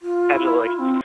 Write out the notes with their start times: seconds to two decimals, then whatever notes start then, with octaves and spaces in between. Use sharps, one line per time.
0.02 F4
0.33 E4
0.64 F4
0.79 C4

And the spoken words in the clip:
absolutely.